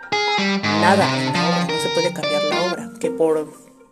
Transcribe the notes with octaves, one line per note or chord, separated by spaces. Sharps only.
G#4
G3
G#2
C3
F3
A#4
D5
F4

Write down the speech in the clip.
nada en la obra, no se puede cambiar la obra, que por